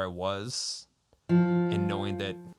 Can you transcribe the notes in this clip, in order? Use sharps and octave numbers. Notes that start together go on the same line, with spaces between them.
F3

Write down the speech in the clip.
I was and knowing that